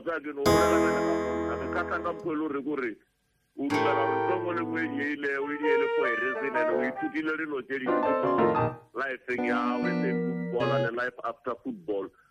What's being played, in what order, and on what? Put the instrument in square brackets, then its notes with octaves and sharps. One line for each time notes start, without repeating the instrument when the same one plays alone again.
[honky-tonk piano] E2 [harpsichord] G#3
[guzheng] A2 A3 [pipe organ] G4 A#4 G5
[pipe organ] B3
[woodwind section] A4
A#4
D5
A3
D#4
D2
G4
[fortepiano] B3 C4 D4 D#4 F4
A4 C5 D5 D#5 A5
C#3 D5 C6
F2 A2 D#3 A3 F4 A#4
A#1 D#3 A5 D#6
[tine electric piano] B3 [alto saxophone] D4
[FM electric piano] F3 D5 B6 [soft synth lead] A#4
[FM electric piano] C3 B3 D#6 [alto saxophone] G#4 [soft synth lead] C#5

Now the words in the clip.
tsaya keno o bolela bele ka monna. Ke kgatlhang ka mokgwele ore kore o dumela gore ntho e nngwe le nngwe e dieile o e diele for a reason o ithutile dilo tse dintsi mo lifeng ya gago e se football le life after football.